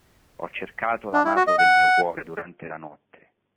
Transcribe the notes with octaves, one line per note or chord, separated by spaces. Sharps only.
D4
E4
F#4
D#5
F#5